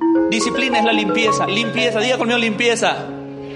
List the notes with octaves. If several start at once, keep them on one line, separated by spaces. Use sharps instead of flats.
E4
C5
G4
C#5
G#5
D#4
B4
C#6
G4
C#5
E5
F#5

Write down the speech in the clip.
disciplina es la limpieza. Limpieza, diga conmigo limpieza.